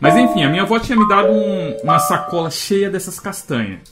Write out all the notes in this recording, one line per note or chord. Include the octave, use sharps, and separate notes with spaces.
D#4 E4 D#5 F5 C#6
C6 D#6
A4 C#5 D5
D5 F#5 D6 D#6